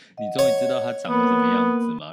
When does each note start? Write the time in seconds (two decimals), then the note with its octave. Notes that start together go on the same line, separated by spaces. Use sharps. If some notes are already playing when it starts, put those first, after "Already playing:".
0.17 D#5 F#5
0.39 C#5
1.08 A#3 B3 A#4